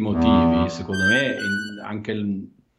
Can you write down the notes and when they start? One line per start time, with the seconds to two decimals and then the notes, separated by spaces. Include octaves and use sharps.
0.10 E2
0.93 G6
1.38 F#6